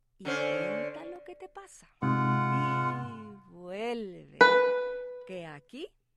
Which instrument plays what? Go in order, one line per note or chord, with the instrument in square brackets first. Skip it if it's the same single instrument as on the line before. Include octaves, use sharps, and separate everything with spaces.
[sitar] D3 C#4 C5
[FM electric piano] G#2 C3 [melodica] G#3 F4 F#5
[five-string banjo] B4